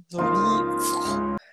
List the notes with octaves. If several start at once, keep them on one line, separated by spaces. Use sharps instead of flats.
C#2 C#3 F3 A#3 D#4 F4
C#2 C#3 G#3 C#4